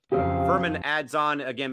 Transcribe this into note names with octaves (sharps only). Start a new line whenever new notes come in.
F2 C#3 C4 G4 F5